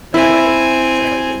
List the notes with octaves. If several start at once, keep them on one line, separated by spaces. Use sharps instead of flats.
C4 E4 G#5